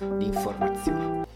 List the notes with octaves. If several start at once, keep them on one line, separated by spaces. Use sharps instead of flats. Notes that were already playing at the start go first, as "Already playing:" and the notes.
Already playing: G3
G3
G4
G4
E3